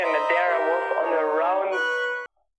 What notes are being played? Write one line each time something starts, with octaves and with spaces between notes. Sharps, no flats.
C5 D#5 E5 A#5 B5
G4 A#4
D#4 C#5
B4 C#6 F#6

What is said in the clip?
And there I was on around.